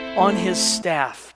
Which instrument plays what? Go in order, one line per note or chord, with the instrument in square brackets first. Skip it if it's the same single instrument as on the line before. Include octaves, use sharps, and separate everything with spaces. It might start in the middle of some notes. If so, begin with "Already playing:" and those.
Already playing: [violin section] C4 E4 A4 C5
[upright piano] A3